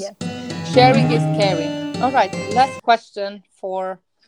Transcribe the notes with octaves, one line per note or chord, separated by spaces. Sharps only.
B3
E3
C#3
D#3
D4
G4
C5
C5